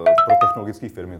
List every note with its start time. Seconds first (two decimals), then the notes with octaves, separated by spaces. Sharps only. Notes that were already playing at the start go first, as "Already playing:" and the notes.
0.06 E5
0.18 E6
0.30 F5
0.41 D#6